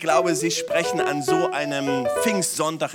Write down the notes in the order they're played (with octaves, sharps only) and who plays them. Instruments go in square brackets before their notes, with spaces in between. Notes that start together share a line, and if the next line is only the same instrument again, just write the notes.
[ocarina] F#4 [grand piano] E5
[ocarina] A4
B4
[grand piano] D5 [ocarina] E5
[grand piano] B4 [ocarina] F#5
[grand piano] F#4
[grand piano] F#4 [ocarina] F#5
[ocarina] E5
[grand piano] B4 [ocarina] F#5
[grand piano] D5
[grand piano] B4 [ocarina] E5